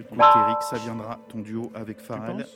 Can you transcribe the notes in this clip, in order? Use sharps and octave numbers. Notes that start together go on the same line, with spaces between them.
D5 G#5 A5 B5 C6 E6